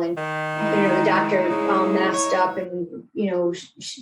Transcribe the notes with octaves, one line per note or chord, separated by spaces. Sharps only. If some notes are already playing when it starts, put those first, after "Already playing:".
D#3
G#3 D#4 E4
C#3
C#5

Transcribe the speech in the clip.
And you know, the doctor all masked up and you know,